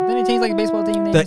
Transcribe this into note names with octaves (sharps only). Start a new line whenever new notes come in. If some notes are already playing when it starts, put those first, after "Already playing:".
Already playing: F#4
E4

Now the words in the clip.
Then they changed like the baseball team name. The?